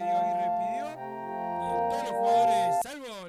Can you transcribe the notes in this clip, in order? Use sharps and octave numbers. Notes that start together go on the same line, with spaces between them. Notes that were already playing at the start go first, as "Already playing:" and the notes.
Already playing: F3 F5 A5
A3
A3
C3
C3
A3 G5 A#5
F3
F2
A#3
G3
A#3
C3 F5 A5
C3